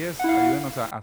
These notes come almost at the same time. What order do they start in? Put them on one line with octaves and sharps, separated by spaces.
F#5 E4 F5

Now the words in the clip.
es, ayúdenos a,